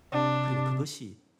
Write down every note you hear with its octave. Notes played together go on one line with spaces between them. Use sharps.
C3 D4